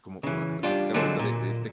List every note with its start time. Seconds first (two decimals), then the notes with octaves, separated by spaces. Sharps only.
0.23 C#3 E3
0.63 G3 D4 F4
0.94 D3 F#3 G#3 C4 A4
1.19 A#2